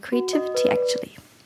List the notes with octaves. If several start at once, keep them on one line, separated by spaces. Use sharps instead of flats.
F#4
D#5
B4
D5